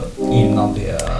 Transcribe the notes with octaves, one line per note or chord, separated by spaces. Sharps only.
C3 G3 C4 D#4 G4